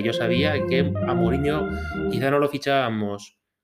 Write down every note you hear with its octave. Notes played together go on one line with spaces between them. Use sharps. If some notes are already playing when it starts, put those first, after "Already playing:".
Already playing: C5
F3
G2
F3
G2
D#5
F3 F5
D#2
D#3 G3
D#2
D#3 G3